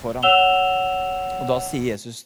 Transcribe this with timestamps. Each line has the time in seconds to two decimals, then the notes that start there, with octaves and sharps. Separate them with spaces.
0.23 C#5 F#5 E6 E7 F7 G7